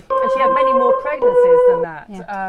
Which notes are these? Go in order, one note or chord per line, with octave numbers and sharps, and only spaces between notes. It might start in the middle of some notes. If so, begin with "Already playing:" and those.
C5
B4